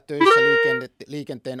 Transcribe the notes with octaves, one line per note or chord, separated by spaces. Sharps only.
E4
G4
A#4